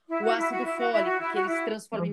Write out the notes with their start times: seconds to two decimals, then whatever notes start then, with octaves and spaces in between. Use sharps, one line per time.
0.08 E4
0.22 F#4
0.37 E4
0.50 F#4
0.64 E4
0.77 F#4
0.91 E4
1.05 F#4
1.19 E4
1.33 F#4
1.47 E4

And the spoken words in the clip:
o ácido fólico, que ele se transforma uhum.